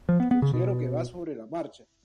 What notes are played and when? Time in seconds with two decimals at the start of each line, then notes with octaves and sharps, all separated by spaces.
0.09 F3
0.20 B3
0.31 B3
0.42 C#3
0.53 B2